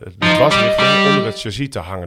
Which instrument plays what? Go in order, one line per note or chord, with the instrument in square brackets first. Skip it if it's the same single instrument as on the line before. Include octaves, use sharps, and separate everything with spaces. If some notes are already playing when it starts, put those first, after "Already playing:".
[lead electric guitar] F3 [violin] D#4
[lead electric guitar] G3 [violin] D#5
[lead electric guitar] G3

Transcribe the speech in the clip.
de dwarsrichting onder het chassis te hangen.